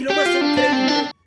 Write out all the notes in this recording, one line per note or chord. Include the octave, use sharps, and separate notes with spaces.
G4
F4
D4
D4
C4
D4